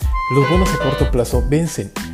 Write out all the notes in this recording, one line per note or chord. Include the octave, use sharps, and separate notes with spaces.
C6
F#3 B4
D#2 B3 D5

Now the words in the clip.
Los bonos a corto plazo vencen